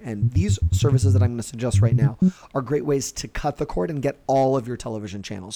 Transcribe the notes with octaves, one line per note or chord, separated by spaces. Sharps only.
A#2
F#2
G2
E2
F#2
A#2
B2
G2
G2
A#2
B2
C#3
F#3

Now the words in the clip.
And these services that I'm going to suggest right now are great ways to cut the cord and get all of your television channels.